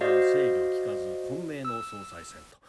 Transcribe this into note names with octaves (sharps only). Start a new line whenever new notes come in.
F#4 C5 D5 D#5 F5
E6